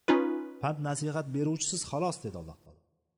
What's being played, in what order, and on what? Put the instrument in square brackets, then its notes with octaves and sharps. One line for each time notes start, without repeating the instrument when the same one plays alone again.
[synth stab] C#4 D#4 F4 B4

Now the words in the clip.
Pand nasihat beruvchisiz xolos dedi alloh taolo.